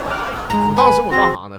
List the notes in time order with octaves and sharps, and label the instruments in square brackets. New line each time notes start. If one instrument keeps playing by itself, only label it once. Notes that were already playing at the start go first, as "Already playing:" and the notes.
[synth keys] D6 F6 F#6
[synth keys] G#2 G#3 [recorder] A#5
[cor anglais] B4 [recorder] G#5
[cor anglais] C4 [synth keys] F#4 G#4 [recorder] A#6